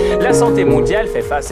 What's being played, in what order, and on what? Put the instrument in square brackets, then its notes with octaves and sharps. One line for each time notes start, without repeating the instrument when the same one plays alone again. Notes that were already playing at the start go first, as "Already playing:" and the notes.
Already playing: [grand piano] F#3 [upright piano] G#4 B4
[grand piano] D#5
[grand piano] C#3 [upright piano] A#4
[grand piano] C#3
[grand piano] B2 [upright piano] G#4